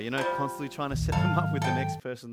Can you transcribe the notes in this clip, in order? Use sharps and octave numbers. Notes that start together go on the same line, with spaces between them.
F3 G3
A#1 D#2
G#2 D#3 F#3 A4 F5
A4 G5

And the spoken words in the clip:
you know, constantly trying to set them up with the next person